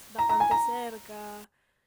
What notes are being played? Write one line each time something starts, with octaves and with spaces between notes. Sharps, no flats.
A#5
A#5
G#5
A#5